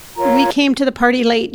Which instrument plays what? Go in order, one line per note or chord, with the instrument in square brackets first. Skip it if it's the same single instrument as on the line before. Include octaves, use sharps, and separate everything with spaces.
[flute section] F4 A#4 C#5 A#5